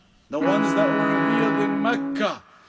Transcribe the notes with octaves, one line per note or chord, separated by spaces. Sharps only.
D#3 E3 G#3 C#4